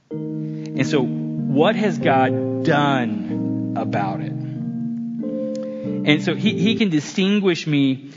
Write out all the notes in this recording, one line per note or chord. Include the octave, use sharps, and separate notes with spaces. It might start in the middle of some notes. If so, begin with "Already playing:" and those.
D#3 A3 D#4 A#4
D#3 A#3 D#4
D3 G3 A#3
A#2 F3 C4 G4 C5
F3 A#3 D#4
A#2 G3 C4 D#4 A#4
C3 D#3 A3 D#4
D3 F3 A#3
A3 D4 A4 C5
C3 G3 D4 A4
A2 F3 A3 C4 G4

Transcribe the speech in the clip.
And so, what has God done about it? And so he, he can distinguish me